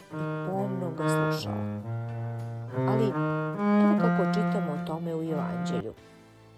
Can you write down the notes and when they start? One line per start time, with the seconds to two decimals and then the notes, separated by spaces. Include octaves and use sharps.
0.12 D#3
0.55 C3
0.97 D#3
1.41 G#2
1.84 A#2
2.70 C3
3.13 D#3
3.56 G#3
4.00 F3
5.29 F3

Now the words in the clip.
i pomno ga slušala. Ali evo kako čitamo o tome u Evanđelju.